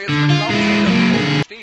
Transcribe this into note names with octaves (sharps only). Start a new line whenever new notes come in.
D3
F4
G#3 E4
F#3 A#3
D3 G#4